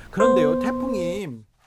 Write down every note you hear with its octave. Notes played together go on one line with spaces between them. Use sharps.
B3 C5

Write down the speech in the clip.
그런데요, 태풍이